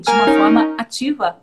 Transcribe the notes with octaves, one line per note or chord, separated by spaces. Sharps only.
A#3 A#4 G#5 F6
C#4 D#4 A#4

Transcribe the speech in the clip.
de uma forma ativa,